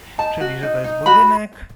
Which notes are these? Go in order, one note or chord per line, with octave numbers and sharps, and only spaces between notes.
D#4 A5
F#4
D#4
D#4
F#4 B5